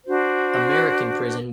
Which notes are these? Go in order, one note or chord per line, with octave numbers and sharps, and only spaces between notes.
D4 F#4 C5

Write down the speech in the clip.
American prison